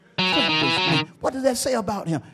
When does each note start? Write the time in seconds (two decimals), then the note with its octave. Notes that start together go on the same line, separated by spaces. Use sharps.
0.19 F#3
0.33 E3
0.49 D#3
0.63 E3
0.78 F#3
0.87 C#3
0.92 D#3